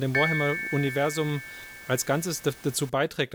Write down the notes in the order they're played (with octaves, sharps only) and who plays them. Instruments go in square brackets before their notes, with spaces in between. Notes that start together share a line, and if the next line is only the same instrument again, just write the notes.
[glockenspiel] G6 A6 C#7